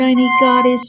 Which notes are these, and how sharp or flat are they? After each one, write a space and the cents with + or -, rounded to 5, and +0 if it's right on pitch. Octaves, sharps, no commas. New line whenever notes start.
F#5 +0 C6 +5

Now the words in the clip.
only God is